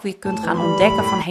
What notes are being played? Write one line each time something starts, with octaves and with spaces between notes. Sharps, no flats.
A2 A5
E3
C6
G3 B5
A2
A2